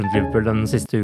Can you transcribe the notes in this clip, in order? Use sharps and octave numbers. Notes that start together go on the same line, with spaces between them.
A5
D#2 C#3 G#3 C#4 G#5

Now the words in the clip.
rundt Liverpool den siste